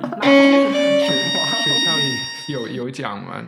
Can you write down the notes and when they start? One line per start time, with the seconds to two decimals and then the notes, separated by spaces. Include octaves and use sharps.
0.22 C#4
0.72 D5
1.03 A#5